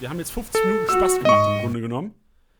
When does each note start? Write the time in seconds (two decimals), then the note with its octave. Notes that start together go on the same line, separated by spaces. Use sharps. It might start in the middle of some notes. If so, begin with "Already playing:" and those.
0.55 A4
0.89 F#4 E6
1.25 G#2 D#5 C#6